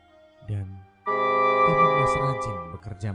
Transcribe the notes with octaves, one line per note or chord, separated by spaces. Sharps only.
C3 G#3 B5 D6